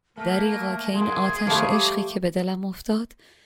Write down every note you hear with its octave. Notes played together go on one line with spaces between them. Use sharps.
A3 A#3 A#4 A5
F#3 A#3 G#4 C6
F3 A3 G4 B5 D6